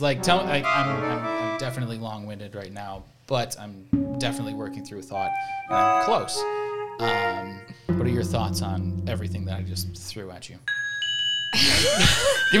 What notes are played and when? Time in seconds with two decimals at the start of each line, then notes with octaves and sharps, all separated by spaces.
0.16 F2 F#3 G3
0.64 E5 F5 C6 D6 D#6 F6
0.84 G#2 A3 C#4
1.01 D#4 A4 D5
1.23 E4 E5 D6
3.93 C#4
5.12 G5
5.68 E4 C#5 F#5 D#6
6.34 G#4 A#5
6.98 F4 A#4
7.89 F#1 F#2 E3 F3
10.68 G#6
11.02 F#7
11.19 F#7
11.79 F#7
12.35 G6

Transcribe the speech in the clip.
Like, tell like I'm I'm I'm definitely long winded right now, but I'm definitely working through a thought, and I'm close. Um, what are your thoughts on everything that I just threw at you? Give